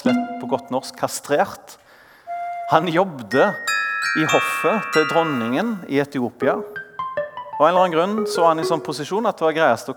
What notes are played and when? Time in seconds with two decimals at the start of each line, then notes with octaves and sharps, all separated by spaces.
0.06 B3 F5
2.27 F5
3.32 A#6
3.68 E6 G#6 A6 D#7
4.02 F6 G6 A#6 D7
4.29 C#6 D#6 D7 E7
4.93 D#6 F6 B6 F7
6.42 G#4
6.76 G6
6.99 C6
7.17 D5
7.37 B5
7.53 A5
7.77 D5
8.18 G#4
8.35 A#4
8.63 F#4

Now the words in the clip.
og slett på godt norsk kastrert. Han jobbet i hoffet til dronningen i Etiopia. Og en eller annen grunn så han i sånn posisjon at det var greiest å